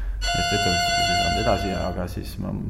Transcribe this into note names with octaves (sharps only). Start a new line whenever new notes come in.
F5 F#6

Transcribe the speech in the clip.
eest ette valmistades ei saanud edasi, aga siis ma